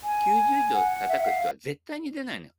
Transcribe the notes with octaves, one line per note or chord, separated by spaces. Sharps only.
G#5
F#5
E5
F#5
F5